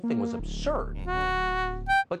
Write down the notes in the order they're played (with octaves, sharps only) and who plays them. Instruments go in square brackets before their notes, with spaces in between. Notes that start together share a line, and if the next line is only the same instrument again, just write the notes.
[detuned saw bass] A#3
D1
[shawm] F#4
G5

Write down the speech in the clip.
thing was absurd. Mm-hmm. But